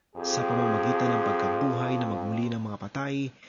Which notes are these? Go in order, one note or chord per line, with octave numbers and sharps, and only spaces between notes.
F2 G4 G#4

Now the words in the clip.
sa pamamagitan ng pagkabuhay na magmuli ng mga patay